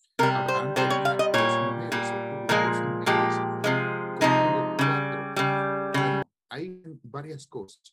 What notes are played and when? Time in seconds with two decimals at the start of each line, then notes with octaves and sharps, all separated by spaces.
0.19 C3 A#4
0.23 G3
0.48 C5
0.76 C3 G3 C5
0.90 C#5
1.05 F5
1.19 D#5
1.34 A#2 G3 C#5
1.92 A#2 G3
2.49 A#2 F3 G#3 A#4
3.06 A#2 F3 G#3 G4
3.64 C3 F3 G#3
4.21 C3 F3 G#3 D#4
4.79 C#3 G3
5.36 C#3 G3
5.94 C#3 G3